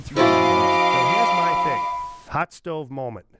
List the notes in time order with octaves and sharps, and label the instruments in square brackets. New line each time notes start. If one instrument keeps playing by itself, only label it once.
[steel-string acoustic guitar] F3 C#4 F#4 [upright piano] E4 [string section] D#5 F5 D6 [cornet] B5